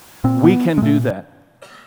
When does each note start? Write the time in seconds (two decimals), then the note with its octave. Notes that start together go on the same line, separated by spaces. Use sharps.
0.24 A#2 C4
0.44 B3
0.78 G#3
0.82 A#2 A3